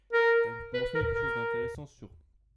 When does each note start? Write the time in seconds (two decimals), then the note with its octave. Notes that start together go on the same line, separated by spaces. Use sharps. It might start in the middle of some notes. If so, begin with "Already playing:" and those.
0.13 A#4
0.74 B4
0.95 A#4
1.15 A#4